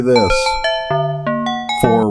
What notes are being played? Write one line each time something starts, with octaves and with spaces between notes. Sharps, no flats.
A5
C5
A5
E5
D3
A#3
F#5
G#5
F#3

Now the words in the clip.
this for